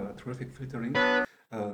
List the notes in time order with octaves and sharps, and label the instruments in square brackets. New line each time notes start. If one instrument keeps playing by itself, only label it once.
[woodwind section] F#3 B3 D4 [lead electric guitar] B4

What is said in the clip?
traffic filtering